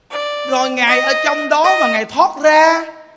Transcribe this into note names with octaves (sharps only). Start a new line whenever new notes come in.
D5
D#5
D#5